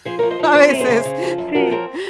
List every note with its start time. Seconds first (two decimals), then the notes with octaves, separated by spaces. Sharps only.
0.05 F3 G#4 C5
0.19 A#4 C#5
0.23 F3
0.30 C5 D#5
0.39 F3 A#4 C#5
0.55 C4 G#4 C5
0.73 F#2
0.80 G#4 C5
0.88 C#3
1.05 C#3
1.22 F3
1.38 F#2
1.55 F3 F#4 A#4
1.71 C4 A#4 C#5